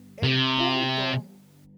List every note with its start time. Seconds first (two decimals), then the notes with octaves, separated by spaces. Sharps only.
0.23 C3